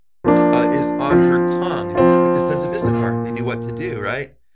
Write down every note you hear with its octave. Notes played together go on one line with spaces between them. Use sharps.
F3 A#3 D4
F3 C4 F4
F3 C4 F4
A#2 A#3 F4